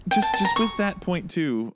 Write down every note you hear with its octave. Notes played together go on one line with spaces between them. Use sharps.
G5
A5
A5
A#5
C#6